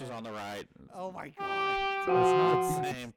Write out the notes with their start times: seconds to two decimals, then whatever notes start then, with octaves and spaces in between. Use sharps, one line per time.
1.39 G4
2.07 F3 F#4 F#5